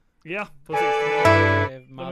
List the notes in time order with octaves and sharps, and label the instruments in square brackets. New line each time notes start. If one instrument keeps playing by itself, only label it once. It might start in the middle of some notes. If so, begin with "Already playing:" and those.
[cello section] A4 B4 D5 [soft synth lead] G#5
[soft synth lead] G2 [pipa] E4